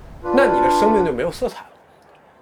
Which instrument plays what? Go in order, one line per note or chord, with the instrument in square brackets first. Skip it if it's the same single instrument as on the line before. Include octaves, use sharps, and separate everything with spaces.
[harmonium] D4 F4 B4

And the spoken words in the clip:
那你的生命就没有色彩了。